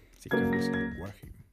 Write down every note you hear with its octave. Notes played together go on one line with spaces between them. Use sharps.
C#3 F#3 A#3 G#6
A#6
G#6